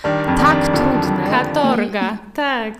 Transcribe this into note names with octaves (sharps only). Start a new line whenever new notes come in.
D#3 G3 D4
F2
D#3 G3
D4
F2 D3 F3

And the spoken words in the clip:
tak trudne. Katorga, I, tak.